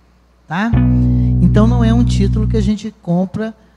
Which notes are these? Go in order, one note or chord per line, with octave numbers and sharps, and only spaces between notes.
B1 B3